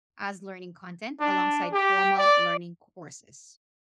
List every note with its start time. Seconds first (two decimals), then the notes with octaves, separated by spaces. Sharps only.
1.20 D4
1.72 G4
2.18 D5